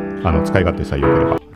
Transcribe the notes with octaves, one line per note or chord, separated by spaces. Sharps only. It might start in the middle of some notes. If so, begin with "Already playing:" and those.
Already playing: G2 E3
G2 E3
E2 C#3 E3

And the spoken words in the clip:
あの使い勝手さえ良ければ。